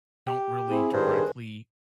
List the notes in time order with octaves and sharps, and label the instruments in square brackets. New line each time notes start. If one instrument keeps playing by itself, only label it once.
[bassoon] G4
[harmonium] C4 E4 G#4
[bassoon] G2 [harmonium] D#3 G#4 C5